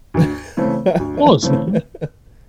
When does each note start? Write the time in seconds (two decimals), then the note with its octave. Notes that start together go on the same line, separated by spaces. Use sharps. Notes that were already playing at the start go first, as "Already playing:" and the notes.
0.14 D2
0.57 C#3 E3 A3 C4
0.99 D2
1.42 C#3 E3 A3 C4